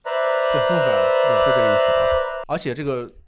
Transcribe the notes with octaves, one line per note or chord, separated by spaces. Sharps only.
B4 C5 D5 E5 A#5 F#6